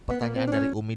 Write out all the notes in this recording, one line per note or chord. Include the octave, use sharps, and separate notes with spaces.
B3
A#3
C4
D4
C#4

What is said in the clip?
pertanyaan dari Umi